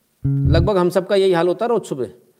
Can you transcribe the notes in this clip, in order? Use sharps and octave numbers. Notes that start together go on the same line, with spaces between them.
C#3
E1